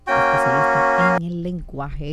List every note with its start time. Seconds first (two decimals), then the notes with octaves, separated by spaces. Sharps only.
0.07 A#3 C#4 F#4 G5
1.00 F5